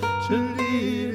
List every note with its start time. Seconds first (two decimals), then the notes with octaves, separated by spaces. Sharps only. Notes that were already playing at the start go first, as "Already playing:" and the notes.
0.02 A#4
0.59 C5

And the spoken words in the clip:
to lead